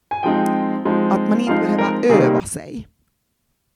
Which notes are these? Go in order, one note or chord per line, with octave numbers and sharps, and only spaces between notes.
G#5
F3 G#3 C4 D#4 G5
F3 G#3 C4 D#4
F3 G#3 C4 D#4 F5
A#4
C3 D#3 G3 A#3 D#4 G#4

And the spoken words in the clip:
att man inte behöver öva sig.